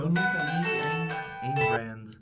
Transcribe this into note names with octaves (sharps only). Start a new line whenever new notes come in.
B3 F#5
F#5
G5
F#4 A4
A5
B3 G5
E4 A4